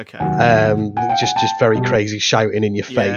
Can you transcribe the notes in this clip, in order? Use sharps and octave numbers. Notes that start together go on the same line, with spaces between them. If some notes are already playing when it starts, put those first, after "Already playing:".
F1 D#2 D#3 F#3 A#3 F#5 G#5
F#5 G#5
F5 G5
F#5 G#5
G5 A5
B2 G3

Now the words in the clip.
Okay. Um, just just very crazy, shouting in your Yeah.